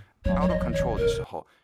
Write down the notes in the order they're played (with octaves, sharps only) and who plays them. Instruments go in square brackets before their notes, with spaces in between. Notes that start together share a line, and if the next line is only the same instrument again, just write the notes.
[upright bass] F#3 [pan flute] C#5
[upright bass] F3 [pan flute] C#5
[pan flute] D#5
[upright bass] D#3
[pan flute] C#5
[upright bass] C#3
[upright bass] C3 [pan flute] A#4